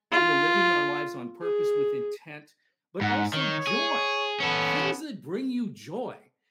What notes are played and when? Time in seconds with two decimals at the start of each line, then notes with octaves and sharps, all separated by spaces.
0.12 F4
1.41 G#4
3.01 G#2 F#5
3.34 D#3 C#5
3.67 G#4
4.40 B3 C#4 A4